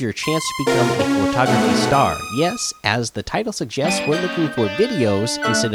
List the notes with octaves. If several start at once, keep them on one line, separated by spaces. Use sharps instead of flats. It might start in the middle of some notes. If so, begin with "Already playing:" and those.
C6
C3 F4 A#4
C#4
G#2 B2 A3 F#5
D#6
G3 B3 D4 D#7
A#3 C#4 D#5 G6
D4
A3 E5 F#6